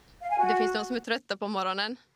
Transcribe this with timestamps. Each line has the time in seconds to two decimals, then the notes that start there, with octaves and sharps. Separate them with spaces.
0.22 F5
0.30 G#5
0.39 F#4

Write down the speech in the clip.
Det finns de som är trötta på morgonen.